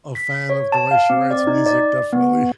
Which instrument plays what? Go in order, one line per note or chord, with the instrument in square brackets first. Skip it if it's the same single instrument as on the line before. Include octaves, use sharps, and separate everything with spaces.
[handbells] B6
C#5
A5
F5
C4
D5
D#4
D5
B3